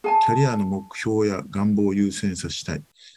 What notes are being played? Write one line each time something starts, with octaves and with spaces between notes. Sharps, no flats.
G#4 G#5 A5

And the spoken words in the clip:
キャリアの目標や願望を優先させたい、